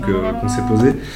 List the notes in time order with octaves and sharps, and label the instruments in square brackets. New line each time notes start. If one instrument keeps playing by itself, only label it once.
[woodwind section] G3
G#3
A3
A#3
B3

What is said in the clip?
que- qu'on s'est posées.